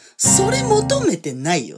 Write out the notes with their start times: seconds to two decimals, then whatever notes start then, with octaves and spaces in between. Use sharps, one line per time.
0.24 D#2 C3 G3 F5 A#5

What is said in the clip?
それ求めてないよ。